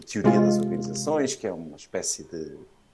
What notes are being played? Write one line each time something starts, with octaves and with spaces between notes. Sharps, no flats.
C3 G#3 F4